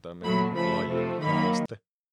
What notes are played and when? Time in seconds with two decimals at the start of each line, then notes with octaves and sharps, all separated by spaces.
0.23 A#2 F#3 A3 B5
0.56 C#3 F3 A3 B5
0.89 C3 F3 A3
1.21 D#3 F#3 A#3 B5